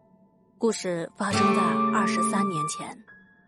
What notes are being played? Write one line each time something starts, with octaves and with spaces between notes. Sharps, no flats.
C#3 A3 G4 D6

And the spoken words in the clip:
故事发生在二十三年前，